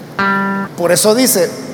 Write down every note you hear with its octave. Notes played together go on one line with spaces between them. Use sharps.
G3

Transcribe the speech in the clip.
Por eso dice,